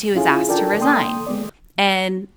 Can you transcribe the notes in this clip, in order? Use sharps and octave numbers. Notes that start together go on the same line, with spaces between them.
C#4 E4 F4 G#4
D4 A4 A#4 D5 G5 A5
A#3 A4 G5 C6 D#6
G#3 B3 D5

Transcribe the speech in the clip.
he was asked to resign. And